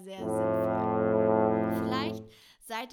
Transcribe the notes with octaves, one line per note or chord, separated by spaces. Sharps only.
F2 A2